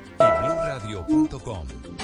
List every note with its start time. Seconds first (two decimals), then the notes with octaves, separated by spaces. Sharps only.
0.20 E5
1.08 D#4